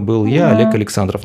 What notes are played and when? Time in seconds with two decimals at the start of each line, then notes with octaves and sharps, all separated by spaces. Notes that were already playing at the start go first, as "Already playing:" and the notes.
0.24 C4
0.30 C#3
0.36 D4
0.42 A3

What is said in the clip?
был я, Олег Александров.